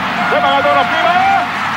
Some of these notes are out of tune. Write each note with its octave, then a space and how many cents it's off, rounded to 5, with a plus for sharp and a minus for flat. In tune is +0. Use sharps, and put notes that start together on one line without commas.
F5 +30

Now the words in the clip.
זה מרדונה פנימה,